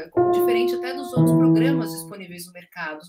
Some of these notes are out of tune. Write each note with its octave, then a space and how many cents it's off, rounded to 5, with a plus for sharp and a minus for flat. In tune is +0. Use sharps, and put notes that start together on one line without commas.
F4 +20
E3 -20